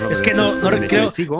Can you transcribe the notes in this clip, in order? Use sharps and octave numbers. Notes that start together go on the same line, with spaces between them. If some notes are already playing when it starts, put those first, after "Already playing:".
Already playing: C5
C4 E4
E4 G4
D4 F4